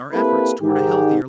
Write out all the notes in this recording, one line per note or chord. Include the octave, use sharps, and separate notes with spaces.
A#3 C4 E4 G4 A4 B4
G#2 D#3 G4